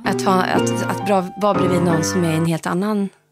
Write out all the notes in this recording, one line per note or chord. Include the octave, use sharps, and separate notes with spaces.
B2 G4
A#2 C4 A#4 F7
G5
D#1 G2 C#3 C5 D#6
G2 B4 A6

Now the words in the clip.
att, ha, att, att bra, vara bredvid någon som är i en helt annan